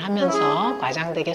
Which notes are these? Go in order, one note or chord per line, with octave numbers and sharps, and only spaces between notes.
C#4
E4
G#4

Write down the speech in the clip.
하면서 과장되게